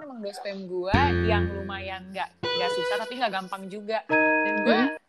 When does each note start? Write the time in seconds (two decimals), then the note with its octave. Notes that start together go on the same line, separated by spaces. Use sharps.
0.94 F2
2.45 B4
4.09 D#4 A#4 D#5 A#5 G#6 D#7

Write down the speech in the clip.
emang dospem gue yang lumayan nggak nggak susah tapi nggak gampang juga. Dan gue